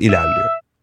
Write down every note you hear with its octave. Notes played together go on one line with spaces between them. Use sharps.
E5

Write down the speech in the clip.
ilerliyor.